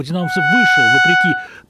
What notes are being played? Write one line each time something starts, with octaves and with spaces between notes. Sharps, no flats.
F#5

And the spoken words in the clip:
У «Динамовцев» вышел, вопреки